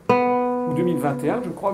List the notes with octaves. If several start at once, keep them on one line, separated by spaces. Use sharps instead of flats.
B3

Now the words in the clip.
ou 2021, je crois,